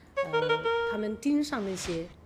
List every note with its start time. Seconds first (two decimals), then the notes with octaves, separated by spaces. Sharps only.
0.17 C#5
0.33 A#4
0.42 B4
0.49 A#4
0.64 A#4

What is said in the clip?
呃，他们盯上那些